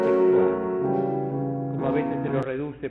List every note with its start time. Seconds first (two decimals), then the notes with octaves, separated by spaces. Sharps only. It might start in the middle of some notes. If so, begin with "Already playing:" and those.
Already playing: F#3 A3 C#4 F#4 A#4
0.33 F#3 A3 C#4 F#4 A#4
0.81 C#3 E3 G3
1.29 C#3 E3 G3
1.77 E2 C#3 E3
2.27 C#3